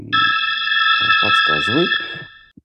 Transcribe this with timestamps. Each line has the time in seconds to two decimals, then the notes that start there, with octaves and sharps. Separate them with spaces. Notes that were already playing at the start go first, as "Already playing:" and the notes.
0.13 E6 G#6 A6